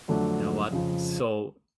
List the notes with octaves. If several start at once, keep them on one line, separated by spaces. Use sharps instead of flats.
F2 D3 F#3 A3 D4
F2 C#3 F3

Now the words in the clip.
You know what? So